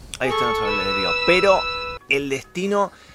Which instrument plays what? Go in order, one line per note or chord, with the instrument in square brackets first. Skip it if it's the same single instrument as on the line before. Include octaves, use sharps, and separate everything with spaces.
[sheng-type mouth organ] G#4
[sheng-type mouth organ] A4 [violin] C#6
[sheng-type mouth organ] B4 [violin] E6
[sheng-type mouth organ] B4